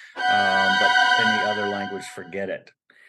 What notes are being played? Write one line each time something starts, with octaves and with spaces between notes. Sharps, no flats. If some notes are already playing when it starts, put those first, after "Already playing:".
F#5 B5 F#6 G6